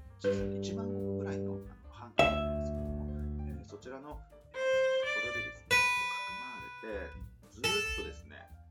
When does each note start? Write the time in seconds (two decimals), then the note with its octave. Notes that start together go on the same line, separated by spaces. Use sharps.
0.24 G2 B4
2.19 D2 E5
4.55 C5
5.05 D5
5.71 B4
7.64 A4